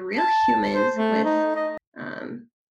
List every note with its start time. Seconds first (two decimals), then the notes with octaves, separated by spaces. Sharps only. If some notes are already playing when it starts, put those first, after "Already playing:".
0.18 A5
0.73 C5
0.96 A3
1.24 D#4
1.56 D#5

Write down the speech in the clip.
real humans with um,